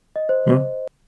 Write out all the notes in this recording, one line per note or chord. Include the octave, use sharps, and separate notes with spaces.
D#5
C5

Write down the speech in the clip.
Ja?